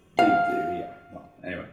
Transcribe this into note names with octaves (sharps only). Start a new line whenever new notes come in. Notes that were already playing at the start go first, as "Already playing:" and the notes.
F5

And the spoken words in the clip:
the, the yeah. Well, anyway.